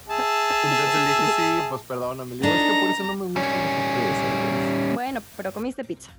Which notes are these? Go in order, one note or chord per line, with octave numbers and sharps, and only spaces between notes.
G#4 E5 A5
D4 D#4 A4 A#5
G3 C#4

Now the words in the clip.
Entonces le dije, sí, pues perdóname. Le digo, es que por eso no me gustan las sorpresas, ¿ves? Bueno, pero comiste pizza.